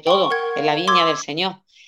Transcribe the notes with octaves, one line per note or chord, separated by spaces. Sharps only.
G5 C6 C#6
A#4 F#5 G#6
F5
C6 D6 E6 G#6